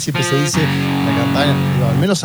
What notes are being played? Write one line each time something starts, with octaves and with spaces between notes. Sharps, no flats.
F3
F#2 C#3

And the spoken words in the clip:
siempre se dice la campaña, digo, al menos